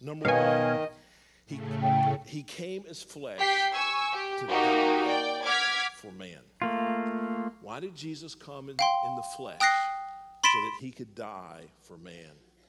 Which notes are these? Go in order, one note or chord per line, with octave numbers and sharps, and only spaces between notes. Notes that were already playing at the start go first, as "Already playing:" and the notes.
B2 D#3 C#5 D#5 F5 G#5
A2 C#3 A3
G5
G4 G5 B6 C7
G#5 C#6 E6
G4
A#3 D#4 F#4 G4 A#4
D5 G5
F#5 D6 F6 G#6 B6
A3 A#3 F4
F5 G5 C6
G5 D#6 F#6 A#6 C7
B5 C6 A6 B6 D7 E7